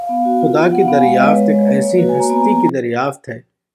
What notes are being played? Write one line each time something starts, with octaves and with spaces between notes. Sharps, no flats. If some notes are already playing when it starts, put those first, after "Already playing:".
Already playing: F5
B3
F#4
F4
F4
B3 F#5
F5
B3 G#5
G#3 F5
D#5
G#3
B4
G#3 C#5
G#3
A#3
A#3
F#4 B4
G#5
A#3
A#5
B3 G#5
G#5
B3 A#5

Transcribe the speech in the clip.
خدا کی دریافت ایک ایسی ہستی کی دریافت ہے